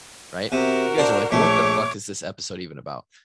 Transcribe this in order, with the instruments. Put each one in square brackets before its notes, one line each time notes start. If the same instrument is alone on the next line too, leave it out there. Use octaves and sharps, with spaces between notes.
[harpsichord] C3 [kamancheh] F#4 A#4
[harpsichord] D4 C5
[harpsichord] A#1 A3 [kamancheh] C#5 D6